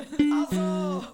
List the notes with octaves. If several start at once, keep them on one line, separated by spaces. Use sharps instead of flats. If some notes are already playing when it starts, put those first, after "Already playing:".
D4
F#3